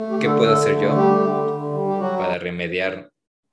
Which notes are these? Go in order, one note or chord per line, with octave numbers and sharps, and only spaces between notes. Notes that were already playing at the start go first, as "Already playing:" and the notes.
Already playing: A3
G4
D3
A4
D3 A4
A3
G3 G4
D3
D3
G3
G4
F#3 F#4